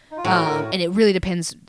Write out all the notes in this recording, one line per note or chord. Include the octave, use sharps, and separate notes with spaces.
D#4
F4
A2 F#4
A#4